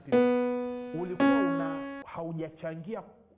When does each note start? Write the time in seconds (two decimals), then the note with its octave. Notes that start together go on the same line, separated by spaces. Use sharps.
0.12 B3
1.20 C#4